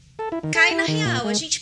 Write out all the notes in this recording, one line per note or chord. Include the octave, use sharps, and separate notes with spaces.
A4
E4
D#3
A4
E4
D#3
A#2
G#3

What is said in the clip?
cai na real. A gente